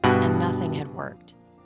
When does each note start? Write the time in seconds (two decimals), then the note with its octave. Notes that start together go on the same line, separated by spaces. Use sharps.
0.04 G2 B2 F#5